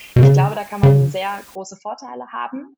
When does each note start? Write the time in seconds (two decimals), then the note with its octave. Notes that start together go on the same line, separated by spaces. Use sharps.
0.16 B2
0.23 C#3
0.83 C#3